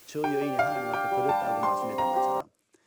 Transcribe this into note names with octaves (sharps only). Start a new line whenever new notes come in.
G4 G5
D5
D4 F5
G4
G4 G5
G3
G3 A5
D4
C5 C6
C4
F5 A#5
G4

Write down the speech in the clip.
저 여인이 하나님 앞에 드렸다고 말씀했던 것처럼